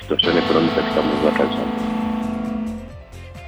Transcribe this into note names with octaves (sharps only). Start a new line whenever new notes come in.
A3 B3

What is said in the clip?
situación económica que estamos alcanzando.